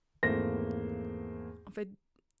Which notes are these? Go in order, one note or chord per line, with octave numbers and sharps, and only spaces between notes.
G#1 E2 A3 A#3 C5 A#6